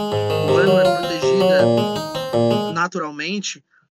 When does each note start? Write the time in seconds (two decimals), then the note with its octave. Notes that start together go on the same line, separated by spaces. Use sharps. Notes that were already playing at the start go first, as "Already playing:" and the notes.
Already playing: G#3
0.12 G#2
0.30 D#3
0.48 C3
0.67 F#3
0.85 F4
1.03 C4
1.22 C3
1.41 F#3
1.59 A#2
1.78 G#3
1.96 D#4
2.15 C4
2.33 A#2
2.51 G#3